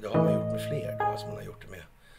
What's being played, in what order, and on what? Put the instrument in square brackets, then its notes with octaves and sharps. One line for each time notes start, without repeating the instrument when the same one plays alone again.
[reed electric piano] A2 D#5 [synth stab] E3
[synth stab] G#4